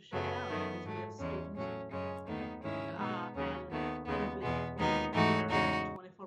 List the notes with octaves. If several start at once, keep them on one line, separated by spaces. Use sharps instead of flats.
F#2 C#3 F#3 A3 B3
F#2 D#3 A3
G#2 F#3 A3
E2 C#3 G#3 C#4
A2 F#3 A3 C#4
F#2 C#3 G#3 C#4
D#2 D#3 A3 B3 D#4
G#2 D#3 G#3 C#4 E4
B2 G#3 B3 D#4
D#2 C#3 F#3 C#4
D#2 D#3 A3 B3
D#2 C#3 G#3 B3
E2 B2 G#3 B3
D#2 D#3 G#3 B3 D#4
G#2 E3 A3 D#4 F#4
E2 C#3 G#3 D#4 F#4